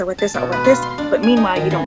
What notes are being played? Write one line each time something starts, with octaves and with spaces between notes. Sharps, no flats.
A5
B2
B4
F4
C6
D4
G#5
D#4
D#3
E3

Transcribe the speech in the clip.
i want this i want this but meanwhile you don't